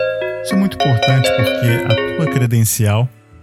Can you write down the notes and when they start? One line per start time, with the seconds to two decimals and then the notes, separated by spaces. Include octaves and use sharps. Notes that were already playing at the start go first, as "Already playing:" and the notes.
Already playing: C5 D#5
0.22 F#4
0.51 C4
0.80 G#4 C#5 F5
1.03 C#5 F5
1.10 C4
1.24 C5 D#5
1.39 C4
1.47 C#5
1.68 F4
1.90 C#5
1.98 G#4
2.27 C4